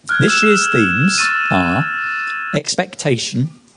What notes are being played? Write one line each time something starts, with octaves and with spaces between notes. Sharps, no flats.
F6 F#6 G#6
E6 E7
C#6 E6 A6 D#7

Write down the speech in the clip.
this year's themes are expectation,